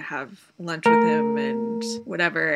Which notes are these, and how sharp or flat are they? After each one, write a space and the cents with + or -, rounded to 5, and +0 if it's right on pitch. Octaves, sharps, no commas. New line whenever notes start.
A3 +20 A#4 +0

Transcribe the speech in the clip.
have lunch with him and whatever.